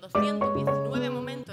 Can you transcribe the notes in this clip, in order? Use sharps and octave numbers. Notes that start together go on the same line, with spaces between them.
G#3 D5 D6
C#5 C#6
C#3
C#5 C#6
B3